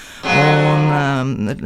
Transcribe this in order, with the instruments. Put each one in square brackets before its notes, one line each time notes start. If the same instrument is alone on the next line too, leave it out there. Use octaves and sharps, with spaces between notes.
[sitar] F2 F#3 G#3